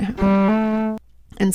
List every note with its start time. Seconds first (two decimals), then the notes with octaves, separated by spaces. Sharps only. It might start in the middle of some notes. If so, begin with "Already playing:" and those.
0.19 G3
0.48 A3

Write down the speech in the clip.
to happen. And